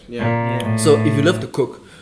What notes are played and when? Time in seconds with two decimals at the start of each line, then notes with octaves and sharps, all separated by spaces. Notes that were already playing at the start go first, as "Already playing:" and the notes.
0.19 A#2
0.63 A2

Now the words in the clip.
Yeah. Yeah. So if you love to cook,